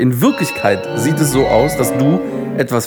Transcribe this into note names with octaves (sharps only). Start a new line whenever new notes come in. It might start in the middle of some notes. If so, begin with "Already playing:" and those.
A#4 C#5 G#5 E6 F6
D3 E3 F3 D4 G5 F#6
G#1 D2 C#5 F#5 B6 C7
C#4 D4 A#4 C5 E5
C#3 G3 G#3 A#3 C4